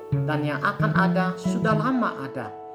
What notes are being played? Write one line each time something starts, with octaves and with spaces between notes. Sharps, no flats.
C#3
D#3
F3
F#3
E3
D#3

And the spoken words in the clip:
dan yang akan ada sudah lama ada,